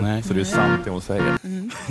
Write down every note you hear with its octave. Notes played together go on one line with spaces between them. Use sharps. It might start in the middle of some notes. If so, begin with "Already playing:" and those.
C#3 F3 A#3 F4
C#3 F3 A#3 F4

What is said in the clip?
Nej. Så det är sant det hon säger.